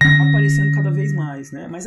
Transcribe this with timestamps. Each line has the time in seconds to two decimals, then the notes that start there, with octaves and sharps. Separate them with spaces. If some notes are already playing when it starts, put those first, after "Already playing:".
0.01 D3 C#4 A#6